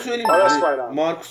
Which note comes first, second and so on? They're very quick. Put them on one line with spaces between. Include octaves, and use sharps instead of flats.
A5 E6 G6